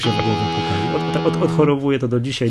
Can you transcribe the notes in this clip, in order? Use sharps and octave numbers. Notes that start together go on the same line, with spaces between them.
E3 G#4